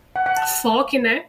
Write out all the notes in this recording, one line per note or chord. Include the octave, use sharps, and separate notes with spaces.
F#5
F#5
A5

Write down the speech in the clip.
foque, né?